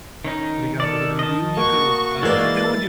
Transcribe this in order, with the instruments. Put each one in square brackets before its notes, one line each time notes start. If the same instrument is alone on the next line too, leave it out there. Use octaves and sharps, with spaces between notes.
[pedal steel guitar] D#3 C#4 D#4
[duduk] D#3 [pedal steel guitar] A4 D5
[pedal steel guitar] D#5 A5
[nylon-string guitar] A#3 [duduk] F#4 [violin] C#6
[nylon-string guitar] E3 A#3 D5 [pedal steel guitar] G#3 E4 [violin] A6